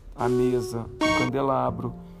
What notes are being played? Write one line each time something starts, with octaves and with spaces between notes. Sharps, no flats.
F#4
D#4 D#5 C#6 C#7